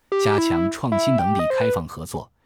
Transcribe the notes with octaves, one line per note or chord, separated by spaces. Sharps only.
G4
E4
E4
G4
D#5
C5
B4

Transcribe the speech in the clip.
加强创新能力开放合作，